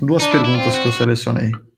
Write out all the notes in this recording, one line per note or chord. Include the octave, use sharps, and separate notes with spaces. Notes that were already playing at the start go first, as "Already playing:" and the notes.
D4 D#4
E4
E4
C4 F4
F#4